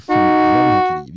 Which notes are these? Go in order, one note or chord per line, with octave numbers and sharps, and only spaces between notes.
D#4 F#4